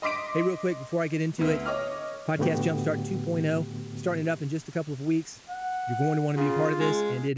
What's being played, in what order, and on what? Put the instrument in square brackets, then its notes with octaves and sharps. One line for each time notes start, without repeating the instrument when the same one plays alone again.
[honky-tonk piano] D#5 C6 D6 B6 D7
D2 B3
C#5 D#5 D6 F6
[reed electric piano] A2 D3 A3 B3 F#4 G4
[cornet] F#5
[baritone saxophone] C#3 [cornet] F4
[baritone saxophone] G#3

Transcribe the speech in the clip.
Hey, real quick before I get into it, Podcast Jumpstart 2.0, starting it up in just a couple of weeks. You're going to want to be a part of this, and it